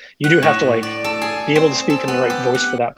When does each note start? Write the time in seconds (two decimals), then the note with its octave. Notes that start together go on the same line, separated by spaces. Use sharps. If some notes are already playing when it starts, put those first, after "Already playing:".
0.24 F#5
0.43 A2
0.83 D5
1.04 A4
1.21 G#4
1.55 C4
1.90 A4
2.08 B3
2.30 G4
2.55 F#5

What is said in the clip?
you do have to like be able to speak in the right voice for that